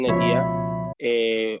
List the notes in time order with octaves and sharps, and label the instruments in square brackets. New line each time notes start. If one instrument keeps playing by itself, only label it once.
[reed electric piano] C#2 B2 F3 C#5 E5 B5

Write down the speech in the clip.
energía, eh,